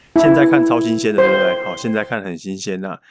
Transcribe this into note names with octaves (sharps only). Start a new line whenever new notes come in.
E4
C5